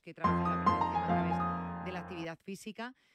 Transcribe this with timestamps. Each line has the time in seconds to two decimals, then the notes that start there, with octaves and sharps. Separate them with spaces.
0.24 F2 F3 C6
0.45 D#6
0.67 F2 F3 C6
0.81 A#5
0.95 G#5
1.08 F2 F3 F5
1.19 F5
1.30 G#5
1.40 D#6